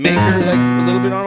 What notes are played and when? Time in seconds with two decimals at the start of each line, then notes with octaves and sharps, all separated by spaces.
0.05 F3
0.16 G#2
0.28 F#3
0.40 F3
0.52 B2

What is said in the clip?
make her like a little bit on